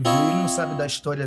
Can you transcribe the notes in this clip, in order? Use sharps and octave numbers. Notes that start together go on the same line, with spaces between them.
C4 E4 F4 C#5 D#5 E5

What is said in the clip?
veio, ele não sabe da história